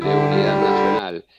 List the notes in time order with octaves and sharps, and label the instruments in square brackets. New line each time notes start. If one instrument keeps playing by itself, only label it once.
[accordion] D3 [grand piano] E4
[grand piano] G4
[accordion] G3 [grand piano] F4
[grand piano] G4
[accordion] D3 [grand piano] A4
[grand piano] G4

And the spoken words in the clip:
de unidad nacional.